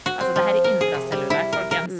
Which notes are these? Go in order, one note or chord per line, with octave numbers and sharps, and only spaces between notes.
F#4
C4
F3
A#4
G#4
C3
G3
E4
A#4
A#4